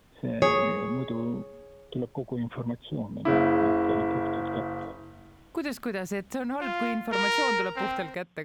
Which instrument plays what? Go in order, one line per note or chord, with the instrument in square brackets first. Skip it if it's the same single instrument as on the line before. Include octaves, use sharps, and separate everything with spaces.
[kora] G#4 [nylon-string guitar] C#5
[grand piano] F#1 C#3 E4
[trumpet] F4
A#4
C4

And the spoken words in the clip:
see muidu tuleb kogu informatsioon ikkagi puhtalt kätte. kuidas, kuidas, et see on halb, kui informatsioon tuleb puhtalt kätte,